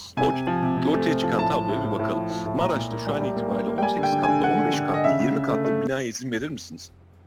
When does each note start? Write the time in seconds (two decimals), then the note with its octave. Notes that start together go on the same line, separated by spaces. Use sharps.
0.17 C3 G#5
0.31 C3
0.47 F3
0.62 C3
0.77 C3
0.93 A3
1.08 C3
1.23 F3
1.39 A2 A5
1.54 A2
1.69 A2
1.84 A2
1.99 A2
2.15 F3
2.30 F3
2.45 A2
2.60 A#2 A#5
2.76 A#2
2.91 A#3
3.07 G3
3.21 G3
3.36 A#3
3.52 A#3
3.67 A#3
3.78 G5
3.82 G3 G#5
3.98 D3
4.03 G5
4.12 D3
4.23 D3 G#5
4.43 D3 F#5
4.59 D3
4.74 D3
4.89 D3
4.94 D#5
5.04 C#3 E5
5.20 C#3
5.35 C#3
5.50 A3
5.65 A3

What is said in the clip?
O Ortaya çıkan tabloya bir bakalım. Maraş'ta şu an itibariyle 18 katlı, 15 katlı, 20 katlı binaya izin verir misiniz?